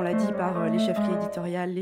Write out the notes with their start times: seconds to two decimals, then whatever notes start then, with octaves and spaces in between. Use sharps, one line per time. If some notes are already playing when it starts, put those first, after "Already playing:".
Already playing: D5 D#5
0.12 A3 C5
0.23 G#3
0.33 G3 C#5
0.43 G#3
0.55 A3 D#5
0.75 E5
0.96 G#3 D#5
1.04 D5
1.12 D#5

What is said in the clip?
l'a dit, par euh, les chefferies éditoriales,